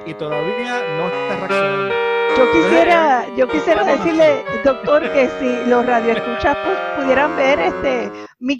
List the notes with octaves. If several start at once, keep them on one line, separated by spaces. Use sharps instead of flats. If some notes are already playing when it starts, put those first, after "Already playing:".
Already playing: G#2
G3 B4
G3
C#3
G3
G3 A#4
G#2
G3
G3
F3 A#4
G#4
F3 D#4
A4
G#4
G3 A4
C#5
D#3 E5
E5
F#2 D#5
F#2
G3
G3
F3
F2
F#3
G#2